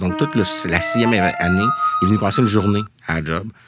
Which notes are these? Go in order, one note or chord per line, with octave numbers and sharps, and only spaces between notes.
D#4
E5
A5
F5
F6
D#6
E6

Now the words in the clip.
Donc, toute le- la sixième année, il est venu passer une journée à la job.